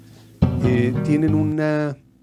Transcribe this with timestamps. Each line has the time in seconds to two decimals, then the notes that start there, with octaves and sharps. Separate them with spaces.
0.42 F2 B2 G3
0.61 F#2 A2 C#3 F#3
0.74 A2
0.93 B2 D#3 G3
1.28 G#2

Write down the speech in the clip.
eh, tienen una